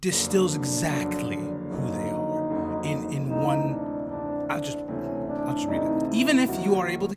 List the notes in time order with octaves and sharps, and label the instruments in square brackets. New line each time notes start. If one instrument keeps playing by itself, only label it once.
[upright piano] F#1 F2 D3 F#3 A#3 [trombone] D4
[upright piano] F#1 F2 D3 F#3 A#3
[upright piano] F#1 F2 D3 F#3 A#3 [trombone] D#4
[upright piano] F#1 F2 D3 F#3 A#3
[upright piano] D2 C3 E3 A3 C4 [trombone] D#4
[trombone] D4
[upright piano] D2 C3 E3 A3 C4 [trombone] D4
[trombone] D4
[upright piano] D2 C3 E3 A3 C4 [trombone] C#4
[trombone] D4
[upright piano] D2 C3 E3 A3 C4 [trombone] D#4
[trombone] E4
[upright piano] D#2 D#3 F#3 A#3 [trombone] F#4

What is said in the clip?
distills exactly who they are in in one. I'll just I'll just read it. Even if you are able to